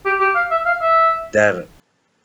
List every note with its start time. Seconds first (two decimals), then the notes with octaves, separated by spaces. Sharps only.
0.06 G4
0.21 G4
0.35 F5
0.51 E5
0.66 F5
0.82 E5